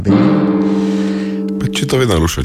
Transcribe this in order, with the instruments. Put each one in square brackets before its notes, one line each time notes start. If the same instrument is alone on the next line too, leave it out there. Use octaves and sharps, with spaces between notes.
[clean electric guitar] G3 D4 D#4 A4 C5